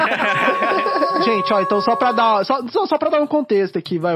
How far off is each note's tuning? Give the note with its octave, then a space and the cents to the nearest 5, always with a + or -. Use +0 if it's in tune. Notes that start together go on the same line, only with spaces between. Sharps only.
G4 +0 C#5 +0